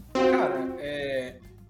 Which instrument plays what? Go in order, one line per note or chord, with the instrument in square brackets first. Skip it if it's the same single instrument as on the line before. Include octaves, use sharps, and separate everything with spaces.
[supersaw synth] C4 [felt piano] F4 F#4